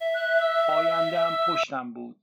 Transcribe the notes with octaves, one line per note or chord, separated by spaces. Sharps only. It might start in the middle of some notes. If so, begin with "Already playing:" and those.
Already playing: E5
F#6
E6